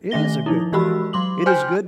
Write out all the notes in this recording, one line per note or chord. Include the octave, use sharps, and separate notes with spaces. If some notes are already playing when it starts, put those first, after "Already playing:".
D#3 A3 C#4 E5 A#6 G7
F3 D#4 E4
E3 G#3 F#4 G4 B5 E6
F#3 C6 D6 F#7
C5 G5 G#5 C6 F6 G6